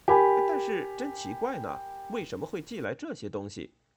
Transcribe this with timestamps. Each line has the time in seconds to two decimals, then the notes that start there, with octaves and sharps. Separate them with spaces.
0.08 G4 A#4 G#5 B5